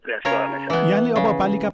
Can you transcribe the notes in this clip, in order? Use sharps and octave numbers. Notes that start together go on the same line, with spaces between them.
C#3 A#4 C#5
E3 B3
C#3